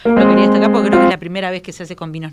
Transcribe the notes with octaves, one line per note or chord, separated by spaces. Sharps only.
A#3
G#3 C4
C4 F4